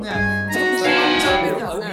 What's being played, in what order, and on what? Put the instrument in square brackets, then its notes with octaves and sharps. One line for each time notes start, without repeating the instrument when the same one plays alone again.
[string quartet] G2 [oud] G#3 [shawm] G#5
[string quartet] D#4 F#4 [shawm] A#5
[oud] B3 [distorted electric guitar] F5 A5 [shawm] G#5
[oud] F#3 G3 G4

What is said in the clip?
ね。ちょっと決まっちゃってるよね。